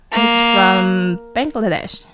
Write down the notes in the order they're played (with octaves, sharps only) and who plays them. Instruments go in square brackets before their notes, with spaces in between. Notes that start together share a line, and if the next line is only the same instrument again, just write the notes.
[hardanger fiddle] A#3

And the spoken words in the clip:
Is from Bangladesh.